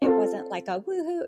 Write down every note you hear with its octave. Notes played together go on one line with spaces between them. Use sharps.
C4 F4 A4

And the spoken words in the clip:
It wasn't like a woohoo,